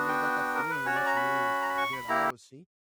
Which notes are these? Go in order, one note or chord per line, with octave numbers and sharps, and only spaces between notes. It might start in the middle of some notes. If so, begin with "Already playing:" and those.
Already playing: B3 D4 F#4
G5
A#4
B4
C#4 F#4 C#5
D5
A#5
B5
A#5
B5
C#6
B5
A#3 E4 G4 A#5